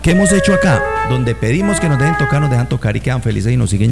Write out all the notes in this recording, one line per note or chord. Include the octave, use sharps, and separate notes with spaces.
D#5
C#5
G#4
A4
E4
G#4
G#4
G#4